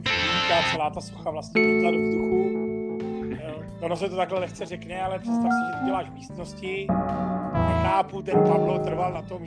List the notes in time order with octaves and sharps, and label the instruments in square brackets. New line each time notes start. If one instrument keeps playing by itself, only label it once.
[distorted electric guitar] C4 A4
[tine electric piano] A3 F#4 A4 C#7
[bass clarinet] A#3
[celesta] F#5 F6
[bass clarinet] C4
[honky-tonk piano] B1 G2
[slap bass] E2 A2 E3 [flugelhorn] E4
[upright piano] D#3 F#3 G#3 F#4 G#4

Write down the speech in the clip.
čudlík a celá ta socha vlastně vlítla do vzduchu ono se to takhle lehce řekne, ale představ si, že to děláš v místnosti. Nechápu, ten Pablo trval na tom,